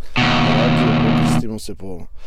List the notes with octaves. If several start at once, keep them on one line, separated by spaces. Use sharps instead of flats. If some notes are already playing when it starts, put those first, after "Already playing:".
D#2 B2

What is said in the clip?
rakije, prekrstimo se po